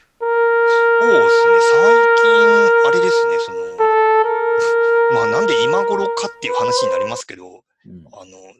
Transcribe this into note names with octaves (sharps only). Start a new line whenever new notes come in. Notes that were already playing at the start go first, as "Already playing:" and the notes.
A#4
A4
A#4
B4
C5